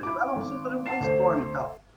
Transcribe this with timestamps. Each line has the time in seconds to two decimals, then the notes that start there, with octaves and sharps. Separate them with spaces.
0.03 E4 D6
0.36 G#1
0.86 F#5 A5 C7 E7
1.00 D2 C5